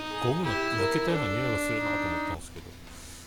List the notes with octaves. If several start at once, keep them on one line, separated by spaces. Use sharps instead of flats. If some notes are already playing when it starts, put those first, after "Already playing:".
Already playing: D#4
G#4
E4 G4
A#4
D4 A4
D#4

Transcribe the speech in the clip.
ゴムの焼けたような匂いがするなと思ったんですけど。